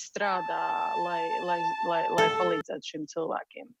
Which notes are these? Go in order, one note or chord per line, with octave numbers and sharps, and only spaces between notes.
A5
A4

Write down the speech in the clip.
strādā, lai, lai, lai, lai palīdzētu šiem cilvēkiem.